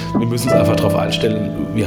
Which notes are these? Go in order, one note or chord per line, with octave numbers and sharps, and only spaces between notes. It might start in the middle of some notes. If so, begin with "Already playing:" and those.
Already playing: A2 E3 B5
E5
G2 E3 D5
D5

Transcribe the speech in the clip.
Wir müssen uns einfach darauf einstellen, wir